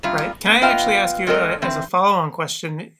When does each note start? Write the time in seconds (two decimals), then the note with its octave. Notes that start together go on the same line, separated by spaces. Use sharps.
0.03 F#2 G3 F4
0.45 B3
0.62 B3 F4 D#5 F5 G5
1.27 G#3 C4 A4 A#4 D#5
1.62 E3 C4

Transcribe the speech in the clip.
Right. Can I actually ask you uh, as a follow on question?